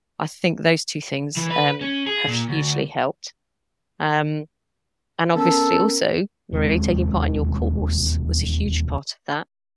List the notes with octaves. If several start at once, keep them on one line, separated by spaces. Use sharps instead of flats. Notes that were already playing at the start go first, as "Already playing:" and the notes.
E3
B4
C#4
G#4
A#2
D2
B3 C#4 A4 A#4
E1 D#2 G#3 C4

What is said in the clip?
I think those two things um, have hugely helped. Um, and obviously, also Marie taking part in your course was a huge part of that.